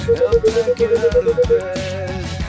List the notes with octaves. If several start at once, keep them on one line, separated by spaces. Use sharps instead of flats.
A#4
B4
A#4
A4
A#4
B4
A#4
A#4
A#4
B4
A#4
B4
A#4